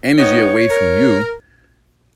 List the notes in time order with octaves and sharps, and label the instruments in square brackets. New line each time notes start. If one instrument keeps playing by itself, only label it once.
[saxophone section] B3 C4 D#4 [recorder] C#5
[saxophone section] A#4